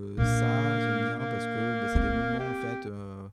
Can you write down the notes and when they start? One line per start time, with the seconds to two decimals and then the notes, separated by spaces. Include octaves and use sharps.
0.17 A#2 A#3 D4
1.18 A#3
1.95 C4
2.40 G4